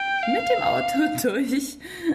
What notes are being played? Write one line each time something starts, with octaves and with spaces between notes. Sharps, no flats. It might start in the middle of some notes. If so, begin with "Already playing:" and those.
Already playing: G5
F5